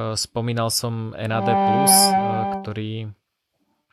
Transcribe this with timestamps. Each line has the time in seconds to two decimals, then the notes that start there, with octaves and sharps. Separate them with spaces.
1.35 G3 G5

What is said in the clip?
Spomínal som NAD+, ktorý,